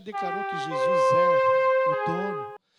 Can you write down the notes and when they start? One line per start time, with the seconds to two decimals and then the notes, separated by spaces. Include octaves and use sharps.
0.14 G4
0.73 C5
1.92 G#4